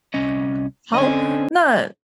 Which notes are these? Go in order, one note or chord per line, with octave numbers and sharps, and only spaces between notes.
C2 C#4 D#5
D3 C4 C#4 D#5 G#5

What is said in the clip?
好，那。